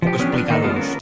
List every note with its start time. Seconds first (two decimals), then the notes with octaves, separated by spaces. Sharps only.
0.02 F3 G4
0.19 B3 C#4 D4 G4
0.33 D4
0.50 D#3 A#3 D#4 A4
0.64 G3 G#3 B3 F4 A4
0.76 B3 C#4 A#4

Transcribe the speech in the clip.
puc explicar dos